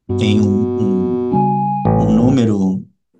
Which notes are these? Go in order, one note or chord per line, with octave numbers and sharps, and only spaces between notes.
G2 B2
C#3 G3 D4 G#5
A1
D1